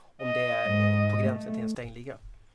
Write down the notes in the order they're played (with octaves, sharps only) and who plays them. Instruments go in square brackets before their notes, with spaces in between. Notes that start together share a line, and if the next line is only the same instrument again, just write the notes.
[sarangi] D#5
[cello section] G#2
A3